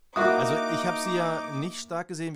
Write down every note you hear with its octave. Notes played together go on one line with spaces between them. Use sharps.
A#3 D#4 E4 F#4 D6 D#6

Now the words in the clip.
Also ich habe sie ja nicht stark gesehen.